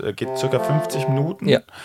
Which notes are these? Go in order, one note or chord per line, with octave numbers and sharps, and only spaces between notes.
C3
F3 A3
C3